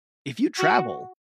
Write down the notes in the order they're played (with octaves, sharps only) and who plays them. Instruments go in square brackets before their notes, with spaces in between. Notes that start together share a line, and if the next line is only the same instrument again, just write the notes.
[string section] F#4